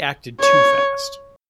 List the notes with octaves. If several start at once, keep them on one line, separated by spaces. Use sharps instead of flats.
C#5